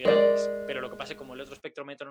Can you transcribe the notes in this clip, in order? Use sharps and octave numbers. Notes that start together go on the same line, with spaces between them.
G#3 A#4 D5